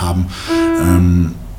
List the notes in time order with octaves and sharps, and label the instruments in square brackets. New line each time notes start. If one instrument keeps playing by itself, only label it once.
[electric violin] E4